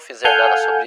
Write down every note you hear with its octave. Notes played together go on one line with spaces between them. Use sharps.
A4 F5 F#5 G#5 F6 G6